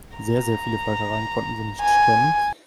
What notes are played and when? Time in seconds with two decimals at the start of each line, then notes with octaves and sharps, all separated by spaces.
0.17 A#5
1.82 G#5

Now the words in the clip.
Sehr, sehr viele Fleischereien konnten sie nicht stemmen